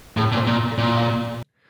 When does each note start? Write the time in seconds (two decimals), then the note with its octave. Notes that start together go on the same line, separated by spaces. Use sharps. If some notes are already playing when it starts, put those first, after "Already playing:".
0.17 A2
0.32 A#2
0.47 A#2
0.78 A#2